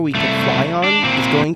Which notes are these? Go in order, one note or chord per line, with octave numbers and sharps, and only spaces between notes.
C2 A3
D4
A#2 C4